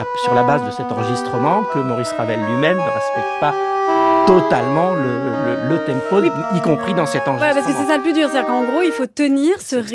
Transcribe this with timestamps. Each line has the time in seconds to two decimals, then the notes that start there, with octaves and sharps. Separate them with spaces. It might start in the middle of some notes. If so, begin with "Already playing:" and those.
Already playing: B4
0.24 B3
0.60 B3
0.96 G4
1.33 B4
1.69 E5
2.05 D#4
2.42 C#5
2.78 G#5
3.14 G4
3.51 G4
3.87 E4
4.23 G#4
4.60 C#5
4.96 C#4
5.32 D#4
5.69 A#4
6.05 E5
6.42 A#3
6.78 C#5
7.15 G#5
7.51 G4
7.87 G4
8.23 D#4
8.60 A#4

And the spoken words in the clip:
sur la base de cet enregistrement que Maurice Ravel lui-même ne respecte pas totalement le, le, le tempo, Oui. y compris dans cet enregistrement. parce que c'est ça le plus dur, c'est-à-dire qu'en gros, il faut tenir ce rythme,